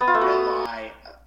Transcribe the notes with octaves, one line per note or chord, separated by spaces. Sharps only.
B3
F4
A3
F#4